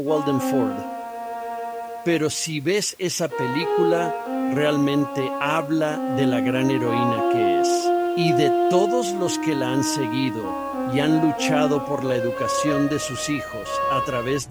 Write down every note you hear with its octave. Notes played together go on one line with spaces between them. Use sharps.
C#4
C4
A#3
A#4
G#4
A#3
C4
C#4
C4
D#4
C#4
F4
F4
D#4
C#4
C4
A#3
C4
C#4
C5
C#5
D#5
C#5